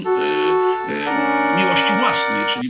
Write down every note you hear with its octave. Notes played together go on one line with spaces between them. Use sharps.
F#4 A4
C#4 A#4 D5 F#5